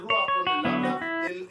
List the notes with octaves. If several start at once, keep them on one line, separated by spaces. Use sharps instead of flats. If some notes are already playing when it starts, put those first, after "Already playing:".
C#5
C#5
F#4
D3 F#3 B3 E4
F#4
E4